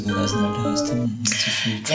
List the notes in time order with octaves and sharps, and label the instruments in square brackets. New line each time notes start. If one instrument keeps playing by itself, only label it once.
[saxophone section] C#4 A#4 B4 [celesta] D4 D6 [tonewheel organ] G6
[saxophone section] G#4 [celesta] C6
[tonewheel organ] D4 [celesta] E6
[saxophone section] E4 D5 [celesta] A#4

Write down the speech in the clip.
überreisen, weil da hast dann nicht so viel Traffic.